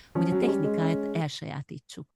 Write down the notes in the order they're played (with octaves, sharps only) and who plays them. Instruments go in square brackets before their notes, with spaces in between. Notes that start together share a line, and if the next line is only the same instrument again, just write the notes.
[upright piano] F3 [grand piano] C#4
[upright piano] F#3
G#3
[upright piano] G3 [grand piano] C#4
[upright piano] G#3
[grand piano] C#4